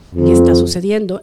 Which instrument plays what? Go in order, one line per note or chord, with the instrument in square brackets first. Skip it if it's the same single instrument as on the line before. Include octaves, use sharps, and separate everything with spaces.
[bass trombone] F2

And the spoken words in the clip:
qué está sucediendo.